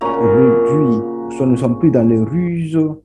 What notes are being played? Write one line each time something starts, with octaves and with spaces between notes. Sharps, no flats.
A#2 C#3 F#4 A#5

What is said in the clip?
réduits, soit nous ne sommes plus dans les ruses